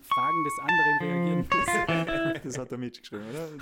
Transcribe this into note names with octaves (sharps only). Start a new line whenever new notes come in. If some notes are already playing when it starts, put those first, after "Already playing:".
C#6
A5
F3
C#5
F4
E3
E4